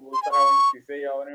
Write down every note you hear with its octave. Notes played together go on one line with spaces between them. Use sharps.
C6
G#5
C#6